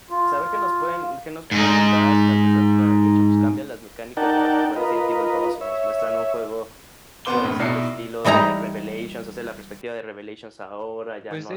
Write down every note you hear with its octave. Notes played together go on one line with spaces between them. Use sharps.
F4
G#2 D#4
D#4 A#4 D5 F#5 G5 A5
F4 A#4 B4 D#5
C#5 E5
F1 B3 C5 D6 G7
A#1 A2
B1 B2 E4 D5 C7 C#7
E3 G3 D#4 E4 A#5